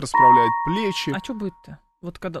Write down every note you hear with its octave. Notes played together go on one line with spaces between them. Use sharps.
A#5 B5 C#6 A#6